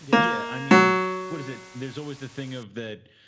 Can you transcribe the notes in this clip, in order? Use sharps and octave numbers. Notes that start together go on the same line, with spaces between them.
A#3
F#3